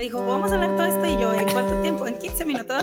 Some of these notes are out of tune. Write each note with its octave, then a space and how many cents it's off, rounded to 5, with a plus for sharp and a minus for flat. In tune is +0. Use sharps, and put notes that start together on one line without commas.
G3 +0